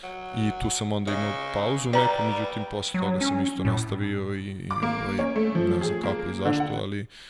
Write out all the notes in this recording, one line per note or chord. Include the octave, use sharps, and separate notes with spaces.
F#3
C#3 D#5
G3 B4 D5 A#5
F#3
C#4
A2
D6
A#3
C#4
A3
F3
G#4
A#3
D3
F#5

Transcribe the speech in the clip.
i tu sam onda imao pauzu neku, međutim posle toga sam isto nastavio i, i ovaj, ne znam kako i zašto, ali